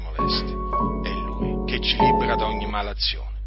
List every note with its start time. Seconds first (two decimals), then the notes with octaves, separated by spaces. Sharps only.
0.19 D2 C#3 F#3 C#6
0.73 C#6
0.80 D2 C#3 F#3 B5
1.39 D2 C#3 F#3
2.00 D2 C#3 F#3 A5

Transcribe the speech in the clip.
molesti. È Lui che ci libera da ogni malazione